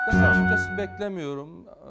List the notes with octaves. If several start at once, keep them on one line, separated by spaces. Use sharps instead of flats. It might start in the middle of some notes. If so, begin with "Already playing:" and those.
Already playing: F#5
F#2